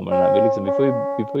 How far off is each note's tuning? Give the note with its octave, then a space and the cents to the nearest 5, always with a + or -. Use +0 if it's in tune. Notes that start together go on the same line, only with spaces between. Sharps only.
C#4 -40
C#4 +10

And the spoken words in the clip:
med den här. Vi, liksom, vi får ju, vi får